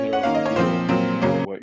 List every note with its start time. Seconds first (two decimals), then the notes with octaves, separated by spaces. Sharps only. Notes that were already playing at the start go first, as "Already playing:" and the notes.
Already playing: C#4 C#5
0.13 F#5
0.23 D#3 A#3 C#4 F5
0.35 D#5
0.46 C#5
0.56 A#2 F3 C4 C5
0.89 A#2 F#3 C4
1.22 C#3 F#3 A#3 C#4